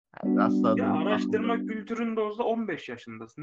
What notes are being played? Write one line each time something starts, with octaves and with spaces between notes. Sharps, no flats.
G3 B3 D4 F#4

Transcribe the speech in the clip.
Yani rastladığın Ya aklında- araştırma kültüründe olsa 15 yaşındasın.